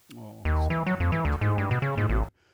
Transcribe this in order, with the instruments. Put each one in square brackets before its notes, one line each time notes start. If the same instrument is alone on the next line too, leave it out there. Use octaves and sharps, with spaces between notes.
[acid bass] D#2
E3
F#3
F2
E3
D2
G#2
G2
B2
C#3
G#2
A1